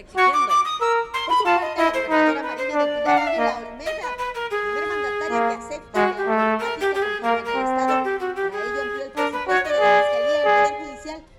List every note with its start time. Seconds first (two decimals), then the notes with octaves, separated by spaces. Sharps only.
0.17 F#4 C#6
0.33 D6
0.49 D6
0.65 D#6
0.81 A#4 E6
1.13 C6
1.29 B5
1.45 F4 A5
1.61 D#5
1.77 E4 D#5
1.93 C5
2.10 D#4 B4
2.25 A#4
2.42 B4
2.57 C5
2.73 D4 D5
3.06 D4 F#5
3.17 F5
3.27 E5
3.38 A#3 D#5
3.86 D#5
4.02 B4
4.18 B4
4.34 A#4
4.50 G#4
5.31 A#3
5.94 G#3 F#4
6.17 G4
6.27 A3
6.37 A4
6.59 A#4
6.80 G4
6.94 G4
7.02 G#4
7.23 A#3 A#4
7.44 A#4
7.55 C4
7.87 A4
8.04 G4
8.20 F#4
8.35 G4
8.52 G#4
9.17 D4 A#4
9.32 B4
9.48 F#4 C#5
9.65 D#5
9.69 D5
9.80 G#4
10.45 G#4